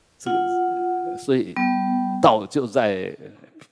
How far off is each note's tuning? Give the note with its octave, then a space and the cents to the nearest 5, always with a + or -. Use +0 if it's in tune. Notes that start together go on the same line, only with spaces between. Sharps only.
F4 +0 F#5 +0
G3 -20 B3 +0